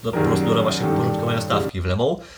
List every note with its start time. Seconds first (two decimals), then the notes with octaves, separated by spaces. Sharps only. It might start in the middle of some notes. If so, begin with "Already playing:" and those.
0.13 F#2 D#3 G3 G#4 A#4
0.81 G2 D#3 G3 G4 A4
1.50 C#3 E3 G3